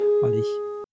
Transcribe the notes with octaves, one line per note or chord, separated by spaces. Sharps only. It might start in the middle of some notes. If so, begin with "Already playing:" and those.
Already playing: G#4